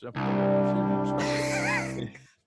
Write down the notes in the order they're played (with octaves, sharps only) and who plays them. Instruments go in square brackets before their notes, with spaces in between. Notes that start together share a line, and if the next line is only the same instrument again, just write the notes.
[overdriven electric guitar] C2 [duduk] G3 [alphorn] D4